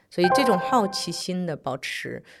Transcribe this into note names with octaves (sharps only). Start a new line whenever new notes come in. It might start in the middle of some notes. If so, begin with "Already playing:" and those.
G5
C5
G5